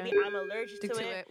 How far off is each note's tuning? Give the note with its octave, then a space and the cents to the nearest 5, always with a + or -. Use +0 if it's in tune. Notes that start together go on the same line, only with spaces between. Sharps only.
G#4 -40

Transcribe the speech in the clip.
Maybe I'm allergic to, to, it.